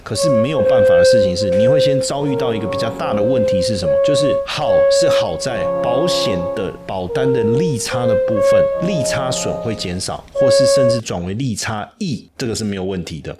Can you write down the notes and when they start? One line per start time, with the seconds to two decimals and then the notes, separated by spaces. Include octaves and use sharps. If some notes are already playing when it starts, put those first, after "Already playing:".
0.14 C#5
0.55 C5
1.36 C5
2.18 C#3 F#3 A#4
2.59 C#5
3.00 C5
3.82 C#5
4.64 C#5
5.45 C#3 F3 C#5
7.09 A#4
7.90 C5
8.32 C#5
8.72 C#3 F3 D#5
10.36 C#5